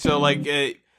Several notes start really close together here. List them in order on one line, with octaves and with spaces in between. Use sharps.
C4 D3 F#3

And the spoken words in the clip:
So like, uh,